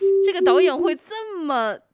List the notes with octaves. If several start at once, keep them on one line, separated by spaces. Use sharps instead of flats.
G4
F#4
F4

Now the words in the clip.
这个导演会这么。